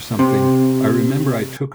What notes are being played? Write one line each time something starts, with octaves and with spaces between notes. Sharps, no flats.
C3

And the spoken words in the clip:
something, I remember I took